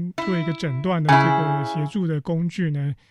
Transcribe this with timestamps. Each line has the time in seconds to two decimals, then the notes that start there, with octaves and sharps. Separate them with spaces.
0.18 E4
1.09 C#3 E4 G#5